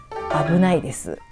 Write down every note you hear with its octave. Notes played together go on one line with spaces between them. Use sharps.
G4 A4
E4 F4 C#5 D5 E5 G5
C#3 G#6